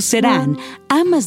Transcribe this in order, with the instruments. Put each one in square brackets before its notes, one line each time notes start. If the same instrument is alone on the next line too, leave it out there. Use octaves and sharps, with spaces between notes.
[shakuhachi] C4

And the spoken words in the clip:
serán amas